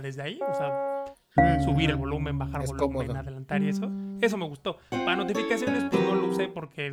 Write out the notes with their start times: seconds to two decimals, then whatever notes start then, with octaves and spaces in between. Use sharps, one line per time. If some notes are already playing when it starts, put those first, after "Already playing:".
0.41 C#4
1.38 D2 C#3 C#4 F5
3.52 G3
4.92 C4 F4 C5 F#5
5.35 C#4 E4 A4 C#5
5.67 F#2 C#4
5.92 E3 F#3 C4 G4 A#4 B4